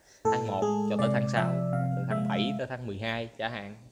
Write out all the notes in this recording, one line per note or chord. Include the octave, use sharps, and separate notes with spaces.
A2 A4
G#3 G#4
C3 D5
F3 E5
C3 F5
G#3 E5